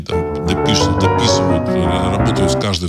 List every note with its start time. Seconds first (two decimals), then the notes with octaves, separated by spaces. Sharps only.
0.12 D2 A4
0.29 D2
0.47 D2
0.57 A4
0.64 D3
0.80 G1 B4
0.98 F#3 B4
1.04 A#4
1.16 F#2
1.27 C#5
1.33 C#3
1.50 B2 D#5
1.68 F#3
1.85 C#2
2.02 B2
2.19 C2
2.36 G3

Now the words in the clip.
там дописывают, дописывают, работают каждый